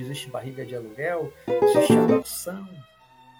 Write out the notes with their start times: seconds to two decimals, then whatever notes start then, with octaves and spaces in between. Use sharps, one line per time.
1.48 F4 B4
1.62 G#4
1.74 D#4 G4 C5 D5
1.89 E3 A#3 D4 F#4 G4 A4
2.08 C4 A4 C5 D5 D#5